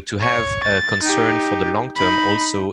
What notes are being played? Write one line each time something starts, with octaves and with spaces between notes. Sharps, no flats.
C#5
A6
D#4 G4
D#4 B5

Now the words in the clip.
to have a concern for the long term also